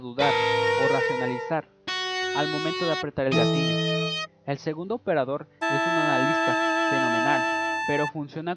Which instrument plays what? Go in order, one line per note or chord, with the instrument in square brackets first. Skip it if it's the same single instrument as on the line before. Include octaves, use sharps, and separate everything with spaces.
[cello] A#4 [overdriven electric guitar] B4 A5
[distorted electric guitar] F#4
[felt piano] E3 A4 [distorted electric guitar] D#5
[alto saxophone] E4 [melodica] A5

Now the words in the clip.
dudar o racionalizar al momento de apretar el gatillo. El segundo operador es un analista fenomenal, pero funciona